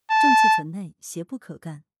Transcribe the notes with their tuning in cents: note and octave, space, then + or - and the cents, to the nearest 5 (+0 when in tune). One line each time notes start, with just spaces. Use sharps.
A5 -10